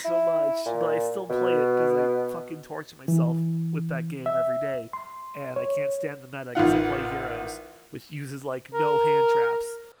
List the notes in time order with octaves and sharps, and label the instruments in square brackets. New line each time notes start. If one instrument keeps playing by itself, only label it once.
[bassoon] E4
A#2
B2
[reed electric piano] E3
E5
C6
C#5
[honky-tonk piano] A1 D#3 F4 F#5
[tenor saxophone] A#4